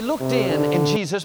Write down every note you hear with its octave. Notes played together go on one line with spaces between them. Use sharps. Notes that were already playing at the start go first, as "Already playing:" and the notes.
C3
D3